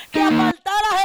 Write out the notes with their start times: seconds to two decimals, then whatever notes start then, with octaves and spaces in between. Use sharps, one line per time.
0.15 D#4
0.30 A#3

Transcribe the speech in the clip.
que apartaras